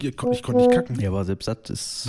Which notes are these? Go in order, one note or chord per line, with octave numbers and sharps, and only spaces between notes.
B3
B3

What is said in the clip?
ich, ich konnte nicht kacken. Ja, aber selbst das ist.